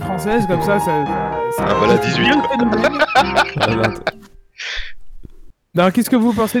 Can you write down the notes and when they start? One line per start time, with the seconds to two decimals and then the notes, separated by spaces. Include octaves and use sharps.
0.01 D#2 D#3 F5
0.27 G#5
0.53 D#2 D#3 G#5
0.62 A#5
0.71 G#5
0.81 A#5
0.89 G#5
1.06 C2 C3 D#3 G#5
1.32 A#4
1.58 C2 C3 D#3 D#5
1.71 C5
1.84 G#4
1.97 F5
2.11 A#1 A#2 F3
2.24 G#5
2.36 A#5
2.49 G#5
2.62 A#1 A#2 F3
3.15 C2 C3 F3
3.68 C2 C3 F3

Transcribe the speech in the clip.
française, comme ça, ça, ça, ça Ah, bah là, amplifie 18, bien le quoi. phénomène. À la 20. Non, qu'est-ce que vous pensez